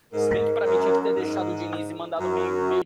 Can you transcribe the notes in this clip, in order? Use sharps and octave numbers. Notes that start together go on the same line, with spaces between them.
G#2 A#4
F#2
G#2
F#2 F#4